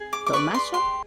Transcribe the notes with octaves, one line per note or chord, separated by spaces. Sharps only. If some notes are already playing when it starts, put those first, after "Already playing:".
Already playing: G#4
D6
D6
B4 D5 C#6
C6
G4 C6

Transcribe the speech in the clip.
Tomaso